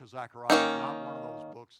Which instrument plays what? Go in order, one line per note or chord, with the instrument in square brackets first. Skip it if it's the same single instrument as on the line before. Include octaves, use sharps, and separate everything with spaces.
[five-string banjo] D#3 A#3 C#4 D#4